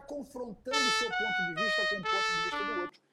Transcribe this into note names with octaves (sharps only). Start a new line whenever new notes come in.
A4
F#5
D#5
A4
D4